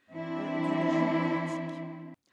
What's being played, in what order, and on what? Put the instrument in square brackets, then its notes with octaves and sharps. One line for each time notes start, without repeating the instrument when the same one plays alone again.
[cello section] E3 C4 D4 E4